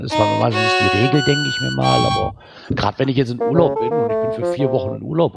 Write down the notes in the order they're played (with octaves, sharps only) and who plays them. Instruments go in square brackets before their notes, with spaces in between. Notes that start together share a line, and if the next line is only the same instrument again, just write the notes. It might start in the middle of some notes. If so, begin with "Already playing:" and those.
[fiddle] D#4
F#4 C#5
F#6
G5 C#6
[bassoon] A#3
C#3
A4
A#3
A3
F3
C3